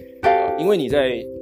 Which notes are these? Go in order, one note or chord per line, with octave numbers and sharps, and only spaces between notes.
F#4 G4 A4 F5